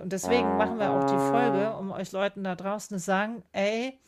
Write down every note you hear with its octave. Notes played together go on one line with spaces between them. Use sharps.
F#2
C#3